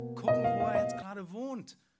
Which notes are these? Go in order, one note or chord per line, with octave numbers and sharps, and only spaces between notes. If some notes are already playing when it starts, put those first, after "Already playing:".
Already playing: B2 A#3
B2 A#3 D#5
F5
F5
D#5